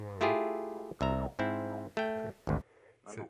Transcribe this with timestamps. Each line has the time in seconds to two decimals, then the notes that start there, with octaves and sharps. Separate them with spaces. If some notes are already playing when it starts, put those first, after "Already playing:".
0.21 A3 E4 F4 G4 G#4
1.01 C2 E5 A#5
1.39 G#2 C4 E4
1.97 A3 G5
2.47 G#1 D2